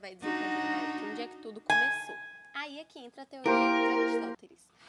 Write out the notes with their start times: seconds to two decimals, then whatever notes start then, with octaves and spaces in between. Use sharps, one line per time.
0.23 D4 D#4 F#4
1.70 G#5
3.46 A#3 E4 G4 A#4 C5 D7